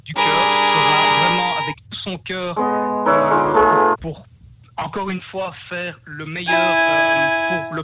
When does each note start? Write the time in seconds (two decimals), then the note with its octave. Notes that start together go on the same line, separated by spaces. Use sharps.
0.16 G3 D4 G#4 A#4 G#5 B5
2.56 G#3 B3 D#5
3.06 D#4 B4 C#5 E5
3.30 D#4 F4 F#4 G#4
3.54 A3 F4 G#4 B4
6.47 E4 G#5